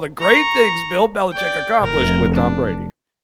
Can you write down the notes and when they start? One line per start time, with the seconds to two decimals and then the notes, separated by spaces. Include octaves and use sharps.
0.20 A#5 C#6
1.32 D5 G5
1.82 F1 A#4
2.33 D4